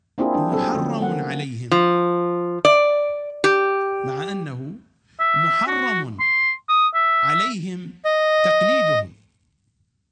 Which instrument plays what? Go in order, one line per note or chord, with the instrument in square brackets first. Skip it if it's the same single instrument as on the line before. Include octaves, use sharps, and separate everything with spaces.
[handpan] A#3 C4 D4 E4 F4 G#4
G3 D4 E4
F#3 C4 G#4 A4
D3 F3 A3 C#4
A#3 F#5
[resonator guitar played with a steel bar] F3
D5
G4
[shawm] E5
F#4
C6
D#6
E5
[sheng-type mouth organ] D#5